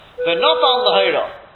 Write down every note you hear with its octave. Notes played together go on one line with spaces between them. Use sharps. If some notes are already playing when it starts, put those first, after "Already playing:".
B4